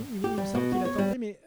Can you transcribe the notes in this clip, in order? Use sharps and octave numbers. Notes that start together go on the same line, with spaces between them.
G4
G3
B2
F#4
C#5
G3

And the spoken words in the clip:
Ouais. il, il me semble qu'il a tenté, mais.